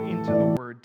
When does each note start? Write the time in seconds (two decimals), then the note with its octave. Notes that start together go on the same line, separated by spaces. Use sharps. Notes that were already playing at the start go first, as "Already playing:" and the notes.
Already playing: A2 E3 A4
0.28 A2 E3 D5